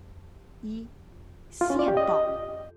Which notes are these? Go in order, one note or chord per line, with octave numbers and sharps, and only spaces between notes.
F4
C#4
D5
G4
D#5